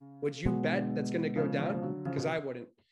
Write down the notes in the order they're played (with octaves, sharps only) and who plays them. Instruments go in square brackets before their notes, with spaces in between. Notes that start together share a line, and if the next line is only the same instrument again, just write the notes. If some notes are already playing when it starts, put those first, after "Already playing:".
Already playing: [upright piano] C#3
[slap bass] B2 G#3 B3 [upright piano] F#3
[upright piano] D3 F#3
C#3 F3
C#3 F3
F3
D3 F#3
C#3 F3
B2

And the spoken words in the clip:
Would you bet that's going to go down? Because I wouldn't.